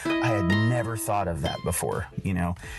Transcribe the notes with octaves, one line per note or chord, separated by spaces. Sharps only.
E4 D#5
A#5 C6
C6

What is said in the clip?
I had never thought of that before, you know?